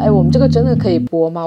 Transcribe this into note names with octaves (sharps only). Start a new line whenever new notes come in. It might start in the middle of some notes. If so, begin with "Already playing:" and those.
Already playing: F2 D#3 A#3 C#4
A#2 G#3 B3